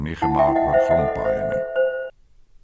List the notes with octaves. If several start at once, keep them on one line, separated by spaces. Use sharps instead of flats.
E4 F#5 A5
E5 G5
E4
D#5 F#5
C5 E5
D#5 F#5
A4
D#5
C5 E5
C5
C5